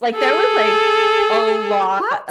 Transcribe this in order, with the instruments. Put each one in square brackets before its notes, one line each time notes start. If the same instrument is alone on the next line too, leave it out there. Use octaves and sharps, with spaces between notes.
[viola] G#4 A4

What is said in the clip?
Like there was like a lot what?